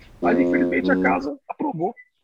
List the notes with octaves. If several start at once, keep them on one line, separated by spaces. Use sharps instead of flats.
F2
F#2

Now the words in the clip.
mas infelizmente a casa aprovou.